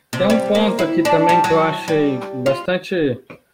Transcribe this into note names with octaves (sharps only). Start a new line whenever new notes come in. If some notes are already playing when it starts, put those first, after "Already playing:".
C3
G3
A#3
E4
D4
G3
F#3
G3
F4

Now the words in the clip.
Tem um ponto aqui também que eu achei bastante